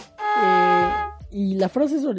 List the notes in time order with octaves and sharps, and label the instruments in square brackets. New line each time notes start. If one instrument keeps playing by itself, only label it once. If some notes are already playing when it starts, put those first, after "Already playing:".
[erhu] G#4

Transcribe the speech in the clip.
eh, y la frase